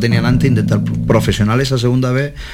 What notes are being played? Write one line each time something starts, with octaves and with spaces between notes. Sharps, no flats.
A2 E3 F#3 A#3